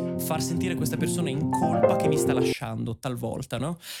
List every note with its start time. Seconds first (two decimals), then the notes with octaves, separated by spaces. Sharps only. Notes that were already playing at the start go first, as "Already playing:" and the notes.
Already playing: C3 F3 C5 D#5
0.14 C3
0.35 C3
0.57 C3
0.78 A#2
0.99 F3
1.20 G3
1.41 C3
1.53 A5
1.62 A2 D#5 G5
1.73 D5 F5
1.83 G3 C5 D#5
2.04 C3 G4 A#4
2.15 F4
2.26 C3 G4
2.36 F4 A4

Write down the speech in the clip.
far sentire questa persona in colpa che mi sta lasciando talvolta, no?